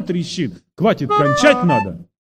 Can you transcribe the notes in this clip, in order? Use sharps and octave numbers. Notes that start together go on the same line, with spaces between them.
G#4
D5
B3
A5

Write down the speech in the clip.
трещит, хватит, кончать надо.